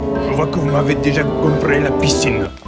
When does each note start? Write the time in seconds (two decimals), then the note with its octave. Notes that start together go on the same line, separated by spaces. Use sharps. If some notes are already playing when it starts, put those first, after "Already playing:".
Already playing: E2 C#3 A3
0.10 F#3
0.23 G3
0.34 G#3
0.78 A3
0.86 A#3
0.93 A3
1.23 E2 C3 D#3
1.67 D4
1.89 D4
2.11 E4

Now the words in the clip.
Je vois que vous m'avez déjà compris la piscine.